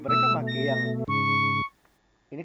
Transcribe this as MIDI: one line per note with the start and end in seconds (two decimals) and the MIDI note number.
0.08 1.04 47
0.08 1.04 57
0.08 0.32 88
0.47 0.89 94
1.08 1.62 44
1.08 1.62 49
1.08 1.64 85